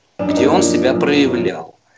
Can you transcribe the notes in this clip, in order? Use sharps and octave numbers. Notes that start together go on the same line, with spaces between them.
F#2 D4
D#4
A#3 D4
F3
F#2
F3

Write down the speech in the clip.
где он себя проявлял